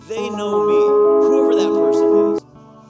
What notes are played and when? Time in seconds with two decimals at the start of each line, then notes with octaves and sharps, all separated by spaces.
0.17 G#3
0.34 G#3
0.52 G#3
0.70 C#4
0.87 C#4
1.05 E4
1.23 E4
1.41 C#4
1.59 G#3
1.76 E4
1.94 E4
2.11 G#3